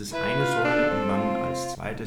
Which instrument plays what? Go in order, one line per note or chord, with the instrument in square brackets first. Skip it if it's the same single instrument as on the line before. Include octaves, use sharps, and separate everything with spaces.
[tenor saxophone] E4 [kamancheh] B4
[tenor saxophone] F4
[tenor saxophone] D4 [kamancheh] A4
[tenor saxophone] C4
[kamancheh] F4